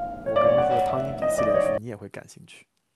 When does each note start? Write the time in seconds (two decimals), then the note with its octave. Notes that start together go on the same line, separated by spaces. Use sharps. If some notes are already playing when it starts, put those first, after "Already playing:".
Already playing: F5
0.26 C#5
0.36 D5
0.46 C#5
0.58 F#5
0.90 E5
1.22 D#5
1.38 D5
1.54 C#5